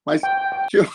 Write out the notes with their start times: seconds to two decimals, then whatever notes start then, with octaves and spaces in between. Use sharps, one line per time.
0.23 G5
0.52 G5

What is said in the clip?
Mas